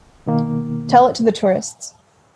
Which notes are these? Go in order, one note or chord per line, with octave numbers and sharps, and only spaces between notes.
B2 D#3 A#3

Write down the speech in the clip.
Tell it to the tourists.